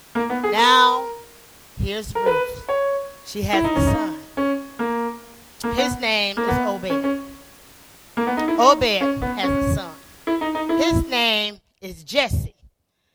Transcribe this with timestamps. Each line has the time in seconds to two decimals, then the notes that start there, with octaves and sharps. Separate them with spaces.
0.15 A#3
0.30 B3
0.44 G#4
0.58 A#4
2.15 A#4
2.26 B4
2.69 C#5
3.53 E4
3.64 D#4
3.76 C#4
3.87 D#4
4.37 C#4
4.79 A#3
5.64 A#3
5.78 B3
6.37 A#3
6.48 B3
6.90 C#4
7.04 C#4
8.17 A#3
8.27 B3
8.37 D#4
8.48 E4
8.59 D#4
9.01 C#4
9.22 B3
9.43 C#4
10.27 E4
10.41 D#4
10.55 D#4
10.69 E4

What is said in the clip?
Now, here's Ruth. She has a son. His name is Obed. Obed has a son. His name is Jesse.